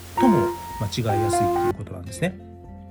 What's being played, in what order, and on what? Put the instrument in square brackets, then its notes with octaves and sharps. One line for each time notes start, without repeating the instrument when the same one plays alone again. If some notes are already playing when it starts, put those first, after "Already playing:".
[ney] F4 [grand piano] A#5
[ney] G4 [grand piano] G5
[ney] F4
[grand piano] F5
G5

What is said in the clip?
とも間違いやすいっていうことなんですね。